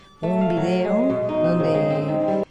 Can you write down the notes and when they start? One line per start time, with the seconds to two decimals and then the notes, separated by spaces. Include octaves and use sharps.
0.23 A3
0.41 F5
0.57 F#3
0.85 G#3
1.10 B2
1.29 D#4
1.44 C4
1.60 C#3
1.74 G#3
1.90 C4
2.08 D#3
2.28 G3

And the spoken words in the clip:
un video donde,